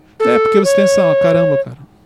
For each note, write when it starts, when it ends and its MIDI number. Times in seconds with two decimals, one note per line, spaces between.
0.20 0.64 69
0.64 1.60 73